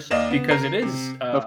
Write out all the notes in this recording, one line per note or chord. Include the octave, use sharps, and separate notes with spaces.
D#2 D5 D#5 F5 E7
B3
A#4 C7
C3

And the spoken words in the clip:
sake because it is uh, of